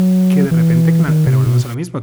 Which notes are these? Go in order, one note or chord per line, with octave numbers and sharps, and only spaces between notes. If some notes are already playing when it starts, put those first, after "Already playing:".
Already playing: F#3
E3
D#3
C3
B2